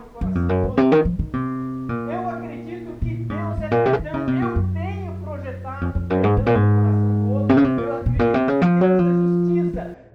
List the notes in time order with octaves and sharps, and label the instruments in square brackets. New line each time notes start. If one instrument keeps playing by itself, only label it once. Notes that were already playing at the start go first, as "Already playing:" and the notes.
[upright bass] F#2
F2
F#2
G#2
C3
D#3
F3
D#3
C3
A#2
A#2
G#2
G#2
A#2
C3
C#3
D#3
C#3
C3
A#2
F#2
F2
F2
F#2
G#2
G#2
A#2
G#2
C3
C#3
C3
A#2
A#2
G#2
A#2
C3
C#3
F3
F#3
F3
F3